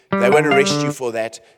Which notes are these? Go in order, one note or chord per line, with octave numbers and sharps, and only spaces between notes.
G3
D3 F#5
G3 F5
D3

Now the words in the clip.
They won't arrest you for that